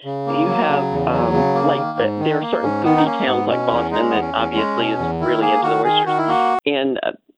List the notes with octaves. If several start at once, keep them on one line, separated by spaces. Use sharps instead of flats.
C#3
A#3
F#3
C#3
E2
F#3
C#3
A#3
D#3
G#2
D#3
A#3
G#2 C#4
D#3 B3
D#4
A#3 C#4
G#2 B3
B2 C#4
E2
G#3 D#4
C#4
E2 B3
C#4
E2
G#3
B2
E2
D#3 E4
A#3 G#4
D#3 F#4
D#3 G#4
D#3 F#4
E4
A#3 F#4